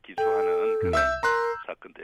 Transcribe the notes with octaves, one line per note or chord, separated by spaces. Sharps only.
A4 G5
E5 E6 G6
A#4 A#5 C6 F#6